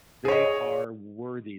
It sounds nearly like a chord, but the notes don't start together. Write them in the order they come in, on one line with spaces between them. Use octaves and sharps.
G#4 C#5 D#5